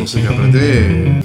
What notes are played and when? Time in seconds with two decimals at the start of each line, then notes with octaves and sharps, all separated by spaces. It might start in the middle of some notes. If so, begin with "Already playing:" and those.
0.16 A#2
0.30 B2
0.41 C3
0.62 A#2
0.77 F2
0.90 E3
1.05 C#3